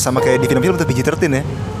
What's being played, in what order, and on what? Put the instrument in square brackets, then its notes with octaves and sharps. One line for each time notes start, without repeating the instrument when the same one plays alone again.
[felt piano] A#4 A#5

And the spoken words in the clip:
sama kayak di film-film tuh PG-13 ya